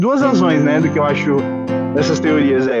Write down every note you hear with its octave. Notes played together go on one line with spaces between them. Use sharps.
C3 F3 C4
C3 F3 C4
G2 D3 F3
G2 D3 F3
A2 F3 C4
A2 F3 C4
G2 F3 C4 G4
G2 F3 C4 G4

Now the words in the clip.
duas razões, né, do que eu acho dessas teorias. É,